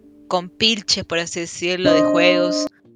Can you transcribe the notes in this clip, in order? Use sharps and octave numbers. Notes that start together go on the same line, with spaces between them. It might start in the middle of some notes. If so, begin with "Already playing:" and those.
D4 C5 D#5